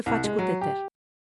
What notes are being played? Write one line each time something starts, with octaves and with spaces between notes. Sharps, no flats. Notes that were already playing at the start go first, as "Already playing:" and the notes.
C2
G#3
F#3
G4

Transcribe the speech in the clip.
faci cu Tether?